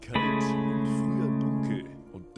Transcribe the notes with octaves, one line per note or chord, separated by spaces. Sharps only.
C#3 G#3 A3 G#4 B5